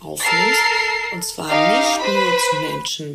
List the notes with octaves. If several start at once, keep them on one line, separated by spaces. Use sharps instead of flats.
A4 A#4 C7
D#4 G4 F5
B4 C5 B5